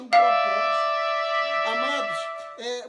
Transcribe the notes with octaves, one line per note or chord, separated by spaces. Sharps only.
D5 E5 F5